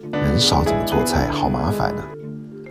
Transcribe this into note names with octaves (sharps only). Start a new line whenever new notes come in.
D3 B3 D4
E2
G#3 E4 G#4
E2 G#4 B4
D3
E2
G#3